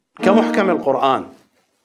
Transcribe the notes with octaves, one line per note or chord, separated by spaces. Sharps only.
A#3 D#4